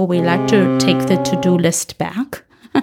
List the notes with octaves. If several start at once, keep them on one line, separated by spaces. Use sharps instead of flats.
C3 G#3
C4
C#4